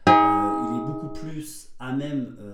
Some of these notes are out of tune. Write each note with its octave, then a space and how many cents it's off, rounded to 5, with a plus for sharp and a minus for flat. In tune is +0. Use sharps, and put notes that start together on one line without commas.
D#4 +35 G#4 -25